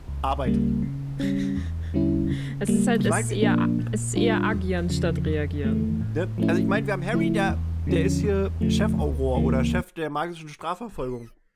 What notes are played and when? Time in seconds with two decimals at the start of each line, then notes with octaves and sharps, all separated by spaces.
0.08 C#2
0.46 C#3 G3 A#3
0.82 C#3
1.20 G3 C#4
1.57 E2
1.94 D3 G3 C#4 E4
2.31 C#3
2.68 G3 A#3
3.04 A#2
3.42 F3 A#3 D4
3.79 A#2
4.16 G3 D4 F4
4.54 E2
4.90 C#3 F3
5.27 F2
5.64 E3 A3
6.01 A2
6.38 F3 A3 C#4 E4
6.76 C#3
7.13 F3 A3 E4
7.49 E2
7.87 D3 F3 C#4
8.24 E2
8.61 C#3 F3 A3
8.98 D2
9.35 C#3 E3 A#3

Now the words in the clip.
arbeitet. Es ist halt, ich mein, es, ist eher, es ist eher agieren statt reagieren. Ne? Also ich meine, wir haben Harry, der, der ist hier Chef Auror oder Chef der magischen Strafverfolgung.